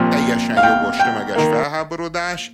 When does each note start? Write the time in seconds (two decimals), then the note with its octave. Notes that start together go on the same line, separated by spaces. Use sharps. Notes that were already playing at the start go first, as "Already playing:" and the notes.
Already playing: C2 A#2 F3
0.57 F5
0.63 G5
0.99 G5
1.36 D#3 A#3